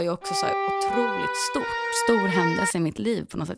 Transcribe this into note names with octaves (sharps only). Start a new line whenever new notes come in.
G4
B4
A#4
A#4